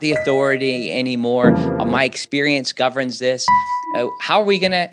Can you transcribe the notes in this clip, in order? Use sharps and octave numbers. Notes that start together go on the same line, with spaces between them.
D#5 B6
F2 C#3 E3 F3 G3 A#3
B5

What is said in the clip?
the authority anymore. Uh, My experience governs this. Uh, how are we going to